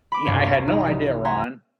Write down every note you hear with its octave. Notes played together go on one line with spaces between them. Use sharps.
B5 D6
E1 C2 G2 C#5 C7
D#4
E3 G3
E5 F#5 G#5 A#5 C6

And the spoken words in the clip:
he, I had no idea, Ron,